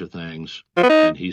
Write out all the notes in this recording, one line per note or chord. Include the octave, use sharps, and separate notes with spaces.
F3
B3
D#4